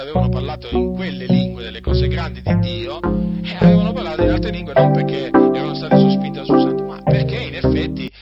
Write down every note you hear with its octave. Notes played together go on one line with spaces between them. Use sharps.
C#2 B2 F#3
C#2 B2 F#3
C#2 B2 F#3
C#2 B2 F#3
A1 G#2 F3
A1 G#2 F3
A1 G#2 F3
A1 G#2 F3
D3 G3 C4 E4 G4
D3 G3 C4 E4 G4
D3 G3 C4 E4 G4
D3 G3 C4 E4 G4
D2 C3 D#3 G3 C4
D2 C3 D#3 G3 C4